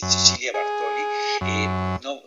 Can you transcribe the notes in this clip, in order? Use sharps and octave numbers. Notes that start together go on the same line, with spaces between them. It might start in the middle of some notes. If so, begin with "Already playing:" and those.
F#2
G#4
F#2